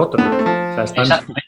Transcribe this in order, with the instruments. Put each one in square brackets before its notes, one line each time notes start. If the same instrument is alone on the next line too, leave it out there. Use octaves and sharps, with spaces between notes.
[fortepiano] B3
A3
C4
A3
F3